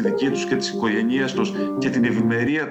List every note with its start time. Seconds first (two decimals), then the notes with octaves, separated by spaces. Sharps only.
0.05 A#4
0.14 G#4
0.22 G4
0.31 G3 F4
0.52 G3
0.72 G3
0.93 G3
1.14 G3
1.34 G3
1.55 G3 D4
1.77 C3
1.97 A#2
2.18 A#2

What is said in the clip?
δική τους και της οικογένειας τους και την ευημερία